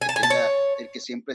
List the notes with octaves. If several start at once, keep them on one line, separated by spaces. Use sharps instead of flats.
G#5
A5
G#5
A5
C#5